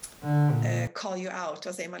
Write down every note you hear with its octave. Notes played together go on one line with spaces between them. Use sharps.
D3
A#2